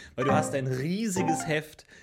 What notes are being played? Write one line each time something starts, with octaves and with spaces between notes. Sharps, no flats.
D5
A#2 G3 C4 C5 D#5
A#2 G3 C4 A5
G5
F5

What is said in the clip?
weil du hast ein riesiges Heft